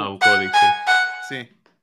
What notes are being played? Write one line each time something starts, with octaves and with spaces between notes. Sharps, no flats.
F#5
G#5
F#5